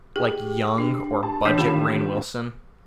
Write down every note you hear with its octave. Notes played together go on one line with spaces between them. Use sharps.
G4 G#4
D4
A5
E3 A#3 D4 C#5
D#3 C#4 F4 G4 B5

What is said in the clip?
like young or budget Rainn Wilson?